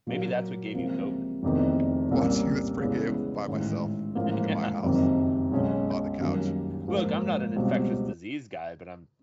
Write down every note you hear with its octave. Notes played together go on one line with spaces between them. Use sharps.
A#2 F#3 A#3
C#2 C3 F3 A#3
F1 E2 C3 D#3
C2 A#2 G3 A#3 C#4
E2 C#3 E3 G#3 B3
A1 G#2 D#3
A1 G#2 F3 A#3
F#1 F2 C3 D#3
B1 B2 G#3 C#4
F#2 D#3 G3 A#3 C#4
G#2 F3 A#3
C#2 B2 G3 C4